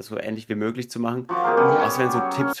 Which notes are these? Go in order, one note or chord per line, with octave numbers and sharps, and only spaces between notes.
F3 F#4 D6
B2 G4 G#4 A#4
G3 B3 C#4 G4
C#5
F#3
C#4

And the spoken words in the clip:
so ähnlich wie möglich zu machen, Ja, was wären so Tipps